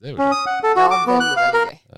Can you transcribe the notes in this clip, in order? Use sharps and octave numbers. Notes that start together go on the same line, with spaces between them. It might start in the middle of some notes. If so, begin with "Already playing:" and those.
C#4
D#6
F#5
A4
F#4
D6
B3
F#6
F5
A#4